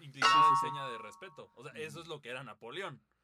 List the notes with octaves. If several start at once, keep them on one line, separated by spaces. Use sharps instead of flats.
A#5 C#6 E6 F#6